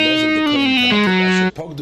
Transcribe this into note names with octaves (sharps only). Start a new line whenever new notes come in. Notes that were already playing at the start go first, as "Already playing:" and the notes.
Already playing: D#4
D4
C#4
C4
B3
G#3
F#3